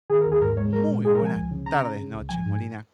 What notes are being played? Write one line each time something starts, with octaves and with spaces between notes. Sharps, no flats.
D#3 G#4
A#4
D#2
G#4
G#2 A#4
G#3 C#5
G#3 A#4
A#2
G#3 G#4
A#4
F3
G#5
C#2
C#3
C#3 A#5
C#3
C#3
C#2
F3 G#5
G#2